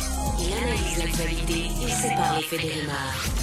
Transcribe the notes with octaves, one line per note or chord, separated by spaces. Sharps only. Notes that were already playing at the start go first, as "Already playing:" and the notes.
C#2 G#5
C#2
E3
C#2
E3
C#2
C#2
C#2
F#5
C#2 G5
G#5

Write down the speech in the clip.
Il analyse l'actualité et sépare les faits des rumeurs.